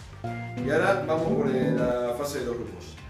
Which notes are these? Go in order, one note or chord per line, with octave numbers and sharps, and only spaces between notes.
A#2 F5
D3 G3 B3
F#4
D#3 G3 A3 A#3 F#4 G4
D#3 E3 A3 C#4 A4 B4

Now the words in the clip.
Y ahora vamos por eh, la fase de los grupos.